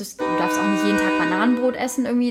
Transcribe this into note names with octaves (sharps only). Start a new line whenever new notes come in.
D#4 G4 B4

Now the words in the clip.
Das, du darfst auch nicht jeden Tag Bananenbrot essen irgendwie.